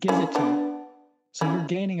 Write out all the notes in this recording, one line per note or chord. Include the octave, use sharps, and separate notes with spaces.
C#4 E4
B3 D4
C#4 E4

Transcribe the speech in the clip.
gives it to you. So you're gaining